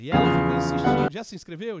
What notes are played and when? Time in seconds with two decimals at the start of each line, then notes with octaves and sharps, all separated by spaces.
0.12 E2 C#3 F3 F5
0.84 D3 G3 B3 F#5